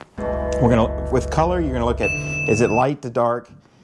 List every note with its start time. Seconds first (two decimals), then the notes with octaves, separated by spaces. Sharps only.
0.18 F#1 C#2 B2 E3 G#3 A3
2.03 E1 D3 E5 E7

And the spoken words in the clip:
We're to, with color, you're to look at is it light to dark?